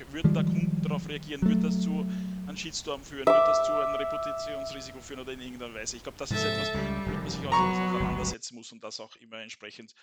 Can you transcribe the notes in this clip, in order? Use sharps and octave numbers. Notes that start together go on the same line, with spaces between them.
D#3 F3 G3 G#3
F#3 A3
E5 D6
G#2 C3 F3 A4 E5 A6
C#2 G3
F1 F#2 D#3
F#3 B3 A#5 C#6
G1 C#2